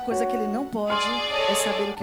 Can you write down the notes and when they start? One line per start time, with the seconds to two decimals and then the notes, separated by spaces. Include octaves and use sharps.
0.11 F#4 C#5
0.90 G#4 D5 C6 F6
1.31 A4 C#5 D#5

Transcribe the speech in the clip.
coisa que ele não pode é saber o que